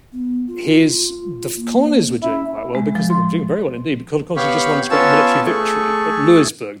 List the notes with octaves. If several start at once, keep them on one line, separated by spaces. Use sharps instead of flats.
B3
F4
A#3
C#4 E4
G#3
F3
C6
B3 G4 C#5 F5 B5 C#6
B3 C#4 F4 C#5 A5 E6
A3 G#4 A4 C#6